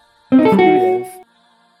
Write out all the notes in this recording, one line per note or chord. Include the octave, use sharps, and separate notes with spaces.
C4
D#4
A4
G3
F#4